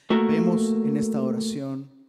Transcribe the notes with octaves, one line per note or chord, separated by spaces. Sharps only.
A3 A#3 F#4 A#4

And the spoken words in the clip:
Vemos en esta oración